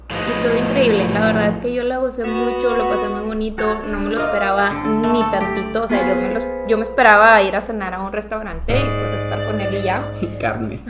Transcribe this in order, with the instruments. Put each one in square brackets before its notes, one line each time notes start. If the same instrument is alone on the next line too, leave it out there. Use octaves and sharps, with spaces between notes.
[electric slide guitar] A2 F3 G#4 B4 D#5
[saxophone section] B3 F#4
[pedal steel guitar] F#4 A4 C#5
D4
[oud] F4 A#4 D#5 [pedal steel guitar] D6 F6
[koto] A4
D3
A4
A3
A4
G4
D5
[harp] B3 F4 G#4 B4 C5
[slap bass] G#2 [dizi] D5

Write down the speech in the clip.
y todo increíble. La verdad es que yo la gocé mucho, lo pasé muy bonito, no me lo esperaba ni tantito. O sea, yo me, los, yo me esperaba ir a cenar a un restaurante y pues estar con él y ya. Carne.